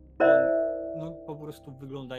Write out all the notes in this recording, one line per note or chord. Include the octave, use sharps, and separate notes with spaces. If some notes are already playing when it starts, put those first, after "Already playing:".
E4 A#4 C5 D5 E5